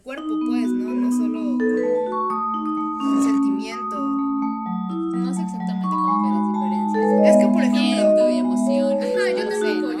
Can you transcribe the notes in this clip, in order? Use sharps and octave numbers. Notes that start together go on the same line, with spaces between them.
D#4
B3
F#4
B3
D#4
B3
D#4 A4
B4
A3
A5
F#4
C#6
A3 D#6
D#4
D#6
A3
C#4
A3
F#4
A3 D#6
C#4
A3
A3
F#3
E4
F#3
A3
F#3
D#4 C#6
B5
C#6
G#3
B5
F#4
G#3 A5
D#4
A4
G#3 B4
C#5
D#5
B3 E5
G#3
E5
D#4
F#4 D#5
B3
E5
G#3
D#4 C#5
A3
B4
F#4
A3 G#4
D#4 F#4